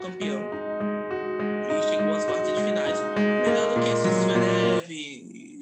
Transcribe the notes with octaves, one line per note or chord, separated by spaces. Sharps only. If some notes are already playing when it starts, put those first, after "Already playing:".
Already playing: F#4
G#3
D#4
G#3
F#4
G#3
D#4
G#3
F#4
G#3
D#4
G#3
A#3
A#2
F#3
A#2
A#3